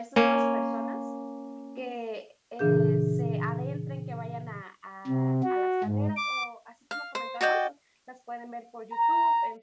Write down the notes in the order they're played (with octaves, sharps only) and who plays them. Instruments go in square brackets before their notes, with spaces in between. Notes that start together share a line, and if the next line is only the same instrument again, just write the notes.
[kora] A#3 C#4
[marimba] A#2 C#3 E3 D4 G#4 G6
[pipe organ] C3
F#4
G#2
D6
[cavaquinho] F5
C5
F#4 D5 D#5 G5
[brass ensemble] A#5